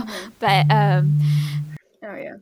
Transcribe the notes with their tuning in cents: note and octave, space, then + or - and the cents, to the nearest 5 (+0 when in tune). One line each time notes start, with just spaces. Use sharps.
D3 +10